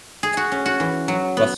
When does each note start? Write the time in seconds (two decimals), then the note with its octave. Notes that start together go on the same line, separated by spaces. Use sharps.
0.23 G#4
0.37 F#4
0.52 C#4
0.66 F#4
0.80 E3
1.08 F#3
1.37 B3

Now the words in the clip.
Was